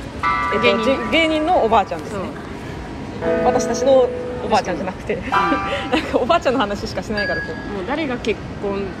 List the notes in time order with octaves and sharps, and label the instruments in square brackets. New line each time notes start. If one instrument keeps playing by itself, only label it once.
[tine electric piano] B5 D6 E6 F#6 B6 C7
[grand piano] E3 A3 B3
G5 B5 D6 E6 F6 G6
[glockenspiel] G#6